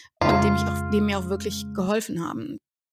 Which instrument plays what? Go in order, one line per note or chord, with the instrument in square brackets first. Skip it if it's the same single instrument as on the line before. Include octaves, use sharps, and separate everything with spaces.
[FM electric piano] F2 C#3 G#3 [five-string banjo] F4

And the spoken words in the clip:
und die, mich auch, die mir auch wirklich geholfen haben.